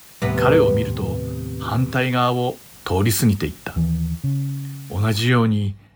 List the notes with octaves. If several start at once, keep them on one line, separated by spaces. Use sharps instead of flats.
D#2 A2 C3 G3 B3 B4
D#2 E3
C#3